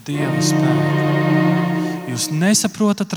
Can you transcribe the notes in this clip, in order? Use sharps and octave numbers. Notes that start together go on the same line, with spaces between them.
D3 F3 D#4 F4 F#4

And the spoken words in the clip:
dieva spēku. Jūs nesaprotat